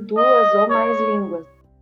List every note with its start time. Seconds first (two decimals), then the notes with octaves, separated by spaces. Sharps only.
0.17 D#5
0.70 C#5